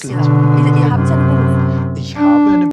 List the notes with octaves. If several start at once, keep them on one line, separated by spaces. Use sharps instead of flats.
B2 D3
F#2 C3
D4